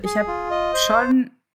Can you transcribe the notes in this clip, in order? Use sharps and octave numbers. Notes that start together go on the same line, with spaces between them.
G#4
F4
D#5
C5